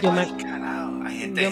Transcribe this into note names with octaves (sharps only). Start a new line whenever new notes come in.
C2 E4 G#4